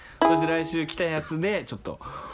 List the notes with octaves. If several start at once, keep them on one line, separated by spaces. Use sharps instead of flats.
E4 G#4